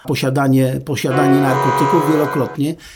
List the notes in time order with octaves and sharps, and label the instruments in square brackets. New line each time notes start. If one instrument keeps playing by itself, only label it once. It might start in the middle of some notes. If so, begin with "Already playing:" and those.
[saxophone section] F2 E3 F3 [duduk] F#4
[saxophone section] F#2 E3 [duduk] C#3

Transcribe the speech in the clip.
posiadanie, posiadanie narkotyków wielokrotnie.